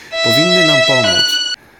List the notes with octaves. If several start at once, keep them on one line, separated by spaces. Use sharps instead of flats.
E5
F#6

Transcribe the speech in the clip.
powinny nam pomóc